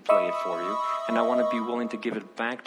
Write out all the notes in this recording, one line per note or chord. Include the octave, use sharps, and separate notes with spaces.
D#5 E5 B5 C#6 D#6 E6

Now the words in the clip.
play it for you. And I want to be willing to give it back